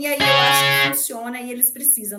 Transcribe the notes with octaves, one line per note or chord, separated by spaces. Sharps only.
G#4 C#5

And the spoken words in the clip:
e aí eu acho que funciona e eles precisam.